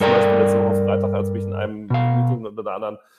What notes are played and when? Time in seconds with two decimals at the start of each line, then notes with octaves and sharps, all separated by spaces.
0.01 G2 A4 A#4 D5 G5 A#5
1.90 B2 F5